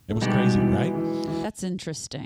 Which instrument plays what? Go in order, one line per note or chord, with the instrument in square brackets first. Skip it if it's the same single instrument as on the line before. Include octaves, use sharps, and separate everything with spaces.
[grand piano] A3
[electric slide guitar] B2 G3 B3 D#4 G4 [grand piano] G#3
[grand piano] F#3
E3
E3
E3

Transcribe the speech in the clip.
It was crazy, right? That's interesting.